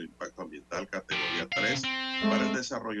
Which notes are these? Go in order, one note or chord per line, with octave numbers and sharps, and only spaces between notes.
F3 G4
C3 F5
C4
G#3 A3